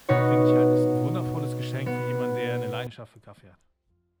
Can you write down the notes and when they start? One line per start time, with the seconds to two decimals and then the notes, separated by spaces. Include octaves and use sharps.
0.09 B2 D#4 F#4 B4 C#5
1.86 B3